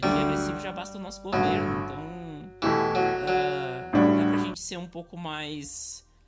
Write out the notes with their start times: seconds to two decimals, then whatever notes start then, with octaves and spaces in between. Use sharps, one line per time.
0.03 D2 D3 F#3 G3
1.32 A1 G2 D3 F#3
2.62 E2 B2 E3 A3 E4 G4
2.95 F#3
3.28 F#3
3.93 A1 A2 G3 D4 F#4